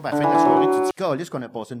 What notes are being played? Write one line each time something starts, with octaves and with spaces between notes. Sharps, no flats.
D3
E3
E3
F#3
F#3